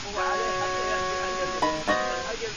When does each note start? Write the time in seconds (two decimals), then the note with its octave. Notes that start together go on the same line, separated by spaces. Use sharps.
0.17 F#4 C#5
1.62 D#3 B5
1.88 B3 F#4 C5 D#5